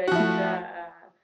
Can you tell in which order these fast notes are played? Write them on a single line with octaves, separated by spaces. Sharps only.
F#4 F3 E4 A3